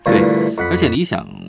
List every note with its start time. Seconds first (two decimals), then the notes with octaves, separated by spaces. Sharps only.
0.06 G2 A#2 D3 E3 F3 A3
0.58 F2 F#5 B5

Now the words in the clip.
对，而且理想